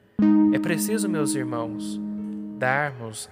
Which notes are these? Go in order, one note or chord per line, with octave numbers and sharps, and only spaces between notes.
G#3 D#4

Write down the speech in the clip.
É preciso, meus irmãos, darmos